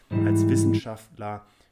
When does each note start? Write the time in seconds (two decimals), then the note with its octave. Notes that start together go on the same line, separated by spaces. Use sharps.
0.11 G#2 E3 G3